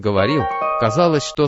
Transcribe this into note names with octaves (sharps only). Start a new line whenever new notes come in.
C#5
A#4
G5
C#6
D#5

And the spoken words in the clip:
говорил, казалось, что